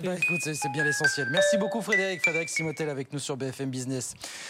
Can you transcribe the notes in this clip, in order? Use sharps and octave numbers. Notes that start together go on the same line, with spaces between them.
D#7
G#5
G#6
G6
D5
B6
D7
C#7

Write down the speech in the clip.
Eh ben, écoute, c'est bien l'essentiel. Merci beaucoup, Frédéric. Frédéric Simotel avec nous sur BFM Business.